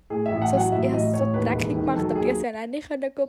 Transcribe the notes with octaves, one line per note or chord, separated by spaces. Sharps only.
A2 G#4
E5
A1
F#5
F#3
F#5
A1 E5
A2 D#5
A1 C#5
D#2 B4
E1
D#3
F#3 A4
D#2 G#4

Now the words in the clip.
so, ich habe es so dreckig gemacht, aber ich konnte es ja nicht können